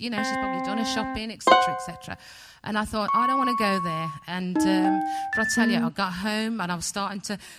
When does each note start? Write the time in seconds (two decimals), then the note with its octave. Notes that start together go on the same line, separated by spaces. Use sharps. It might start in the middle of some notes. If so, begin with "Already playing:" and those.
0.18 C4
1.47 C5 F#5
3.08 C#6
4.56 D#4
4.85 G5
5.33 A6
5.57 A#3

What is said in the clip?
You know, she's probably done her shopping, etc., etc. And I thought, I don't want to go there. And, um, but I tell you, I got home and I was starting to